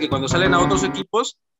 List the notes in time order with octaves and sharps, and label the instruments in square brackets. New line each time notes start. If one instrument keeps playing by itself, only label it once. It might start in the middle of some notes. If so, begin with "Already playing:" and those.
Already playing: [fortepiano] B2
[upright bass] D#3
[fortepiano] C3 [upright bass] D#3
[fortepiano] C#3 [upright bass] F3
[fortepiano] D3 [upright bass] B3
[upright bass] C4